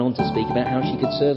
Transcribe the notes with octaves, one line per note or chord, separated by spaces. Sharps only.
D2 D3 F#3 A3 G5
A5
G5
G5
D2 D3 F#3 A3 G5
E5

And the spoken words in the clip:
on to speak about how she could serve